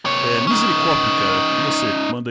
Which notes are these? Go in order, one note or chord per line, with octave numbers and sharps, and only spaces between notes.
C3 C#5
C#4 D#4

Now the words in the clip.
É, Misericop, cara. E você? Manda